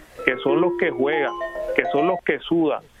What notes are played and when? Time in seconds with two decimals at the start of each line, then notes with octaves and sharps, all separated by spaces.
0.19 A#4
0.31 G4
0.48 F4
0.81 G#4
1.13 G#5
1.28 C6
1.41 E5
1.55 D#5
1.68 C5
1.85 F5
1.98 F5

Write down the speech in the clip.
que son los que juegan, que son los que sudan,